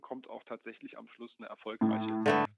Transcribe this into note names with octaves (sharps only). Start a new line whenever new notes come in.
A2
D3 A3 B3